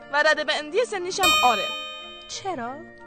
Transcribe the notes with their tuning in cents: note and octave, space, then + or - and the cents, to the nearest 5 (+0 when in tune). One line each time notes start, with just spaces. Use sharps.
D#5 -15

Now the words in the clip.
و رده بندی سنیش هم آره. چرا؟